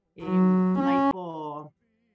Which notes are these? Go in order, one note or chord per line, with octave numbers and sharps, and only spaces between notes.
F#3
C#4